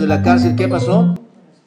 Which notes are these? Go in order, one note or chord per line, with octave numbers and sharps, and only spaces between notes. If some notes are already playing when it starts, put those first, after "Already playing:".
Already playing: G3
G2 G5
B3 G5
A2 F5
C4 D5
C5
B2
B4
F3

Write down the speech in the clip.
de la cárcel, ¿qué pasó?